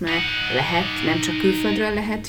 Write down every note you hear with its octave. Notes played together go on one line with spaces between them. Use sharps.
D#4 F#5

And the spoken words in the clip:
már lehet, nem csak külföldről lehet